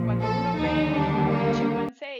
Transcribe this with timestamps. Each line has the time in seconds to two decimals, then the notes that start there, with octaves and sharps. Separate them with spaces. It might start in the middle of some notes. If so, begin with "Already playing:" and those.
Already playing: A#1 A#2 F3
0.21 A4
0.56 D#2 D3 G3 D#4
0.93 D4
1.29 A#3